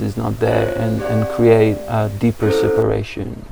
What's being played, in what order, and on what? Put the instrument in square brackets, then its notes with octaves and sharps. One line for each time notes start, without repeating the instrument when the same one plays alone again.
[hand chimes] F4 C5 C#5 F5 G#5
C4 G4 D5 F5
C4 C#4 E4 A4 C5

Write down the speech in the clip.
is not there and, and create a deeper separation,